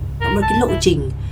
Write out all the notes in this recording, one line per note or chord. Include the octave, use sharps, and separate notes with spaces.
A#4
A5
E4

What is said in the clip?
một cái lộ trình